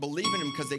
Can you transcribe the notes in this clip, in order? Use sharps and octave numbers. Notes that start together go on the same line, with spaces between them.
C#6